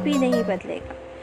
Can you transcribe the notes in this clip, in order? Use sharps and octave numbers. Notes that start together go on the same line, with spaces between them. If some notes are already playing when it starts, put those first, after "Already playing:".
Already playing: G#2 F#3
C#5
D#5